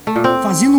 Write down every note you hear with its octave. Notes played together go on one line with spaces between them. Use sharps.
A3
A#2
C4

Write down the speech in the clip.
fazendo